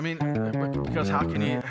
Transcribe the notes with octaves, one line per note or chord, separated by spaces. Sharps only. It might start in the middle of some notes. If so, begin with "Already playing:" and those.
D3
A2
C#3
C#2
A#1
G2
E2
G#2
B2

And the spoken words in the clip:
mean, uh, because how can you,